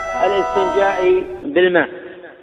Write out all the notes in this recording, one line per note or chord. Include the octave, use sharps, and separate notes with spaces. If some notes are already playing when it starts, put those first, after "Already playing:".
Already playing: E5
B3
D#4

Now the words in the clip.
الاستنجاء بالماء.